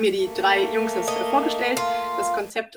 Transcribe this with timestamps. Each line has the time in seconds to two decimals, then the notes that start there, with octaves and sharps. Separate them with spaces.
0.23 A3 A#3
1.08 D#5
1.77 F4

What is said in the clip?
mir die drei Jungs das vorgestellt, das Konzept,